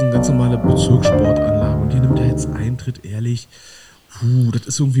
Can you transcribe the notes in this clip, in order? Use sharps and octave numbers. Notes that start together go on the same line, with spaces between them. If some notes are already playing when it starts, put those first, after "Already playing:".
Already playing: D5
B1 B2
G1 F2 C3 D#3
D5
D2 D3 C5
D#5
D#5
D#5
D2 D3
D2 C3 D#3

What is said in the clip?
eine ganz normale Bezirkssportanlage. Und hier nimmt er jetzt Eintritt, ehrlich. Puh, das ist irgendwie